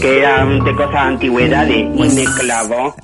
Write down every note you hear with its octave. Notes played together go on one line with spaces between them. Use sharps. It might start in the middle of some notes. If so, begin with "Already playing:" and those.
A4
D#1
C#6
F4
D#7
D#2
D4
C4
C3
F#6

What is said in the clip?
Que era mm, de cosas antigüedades. Pues, y me clavó.